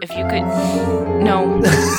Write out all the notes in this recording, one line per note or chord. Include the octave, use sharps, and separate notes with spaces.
E5
F2
F5
F#3
E5
C#3 D5
F2 A#4
A4
F2
G#4
F#3 G4
C#3 G#4
F2
G#4